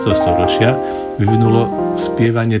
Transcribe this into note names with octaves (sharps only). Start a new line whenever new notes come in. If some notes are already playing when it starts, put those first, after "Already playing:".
Already playing: C4 A#4 C5
D#4 D#5
G5
F4 F5
G4 G5
G4 G5
G3 G4
G3 G4
D#4
F3 F4
A#4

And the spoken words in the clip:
storočia vyvinulo spievanie